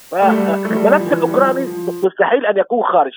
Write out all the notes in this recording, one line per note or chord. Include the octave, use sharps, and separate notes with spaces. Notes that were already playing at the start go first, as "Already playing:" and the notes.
A3
G3
A3
G3
F3
E3
G3
F3
F3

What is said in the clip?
فالملف الأوكراني مستحيل أن يكون خارج.